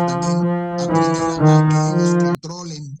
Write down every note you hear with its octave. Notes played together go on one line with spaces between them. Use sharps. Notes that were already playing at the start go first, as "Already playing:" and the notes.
Already playing: F3
F3
E3
D#3
F3